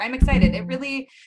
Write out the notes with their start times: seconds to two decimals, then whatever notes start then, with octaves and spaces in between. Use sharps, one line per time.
0.22 C#4
0.32 F#3
0.43 F3